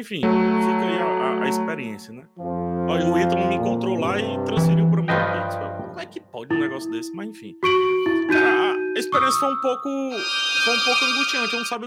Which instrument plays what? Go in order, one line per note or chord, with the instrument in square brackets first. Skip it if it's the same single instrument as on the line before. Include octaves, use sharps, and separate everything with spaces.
[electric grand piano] F#3 A3
[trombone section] F2 F3
A#2
G2 C3
[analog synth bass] E3
[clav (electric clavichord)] G2 F3 B4 D#5 G5
[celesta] E4
F#4 C#6 D7 F#7
E4
D#4 F#4 G6 D#7
C#6 D#6 E6
[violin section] D6 D#6 F6 G6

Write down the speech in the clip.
enfim, fica aí a, a, a experiência, né? Olha, o Ítalo me encontrou lá e transferiu para mim um Pix. Como é que pode um negócio desse? Mas enfim. Cara, a experiência foi um pouco foi um pouco angustiante. Eu não sabia